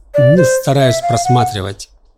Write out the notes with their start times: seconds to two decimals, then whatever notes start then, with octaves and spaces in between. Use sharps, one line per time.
0.14 D5
0.37 C5
0.81 E5
1.03 F5
1.25 F#5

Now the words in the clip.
ну, стараюсь просматривать